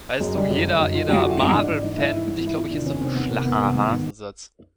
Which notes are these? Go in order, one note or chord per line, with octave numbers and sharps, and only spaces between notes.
F#2 G#3
D3 G3
F#2 G#3
D3
F#2 D#4
D3 F4
F#2 G4
F#4
D3
E4
G#2 D#4
E3 D4
G#2 D4
E3 D#4
G#2 E4
E3
G#2
E3
E4
E2 F4
C3 D#3 D4
E2 C#4
C3 D#3 C4
E2 B3
C3 D#3 A#3
E2 B3
C3 D#3
G#2
D#3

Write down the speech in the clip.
Weißt du, jeder, jeder Marvel-Fan wird dich, glaube ich, jetzt dafür schlachten, Aha. diesen Satz.